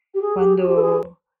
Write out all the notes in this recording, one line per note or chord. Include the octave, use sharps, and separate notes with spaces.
G4
G#4
G4
F#4
G4
A4
G#4